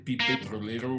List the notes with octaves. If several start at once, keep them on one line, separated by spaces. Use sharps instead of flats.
A#3